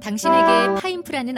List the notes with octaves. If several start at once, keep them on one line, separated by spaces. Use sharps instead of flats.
G3 E4
G4